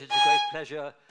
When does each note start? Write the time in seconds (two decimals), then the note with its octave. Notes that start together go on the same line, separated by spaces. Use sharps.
0.11 G#5